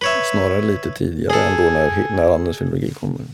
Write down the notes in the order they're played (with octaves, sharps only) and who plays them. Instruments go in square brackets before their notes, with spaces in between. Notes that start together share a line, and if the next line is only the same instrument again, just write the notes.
[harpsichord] B4 C#5 E5
[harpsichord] G#4 A4 [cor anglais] G#5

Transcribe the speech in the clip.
snarare lite tidigare än då när, när Anders filologi kommer.